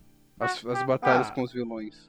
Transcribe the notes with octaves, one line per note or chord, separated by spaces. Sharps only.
F#4
G4
G4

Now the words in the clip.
As, as batalhas Ah. com os vilões.